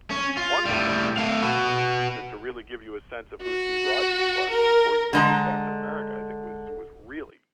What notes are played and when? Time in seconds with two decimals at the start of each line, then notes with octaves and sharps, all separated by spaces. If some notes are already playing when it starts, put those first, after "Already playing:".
0.10 C#4
0.37 F4
0.65 A2 G3
1.17 A3 F5
1.42 F#4 B4
3.42 F#4
4.50 A#4
5.13 D3 G#3 A#5